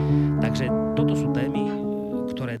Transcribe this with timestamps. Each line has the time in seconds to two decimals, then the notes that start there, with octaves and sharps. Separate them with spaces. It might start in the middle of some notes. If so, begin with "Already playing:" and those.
Already playing: D2
0.09 D3
0.38 A3
0.68 A3
0.97 D3
1.25 C#4
1.54 G#3
1.83 G#3
2.12 B3